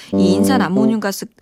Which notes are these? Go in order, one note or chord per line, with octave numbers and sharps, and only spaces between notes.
G2
C3